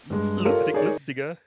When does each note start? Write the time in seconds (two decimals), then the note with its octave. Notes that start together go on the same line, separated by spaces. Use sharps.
0.10 G2 G#3
0.45 F4 G4 A4 A#4 C#5
0.74 D#4 G#4 A#4 C#5 D5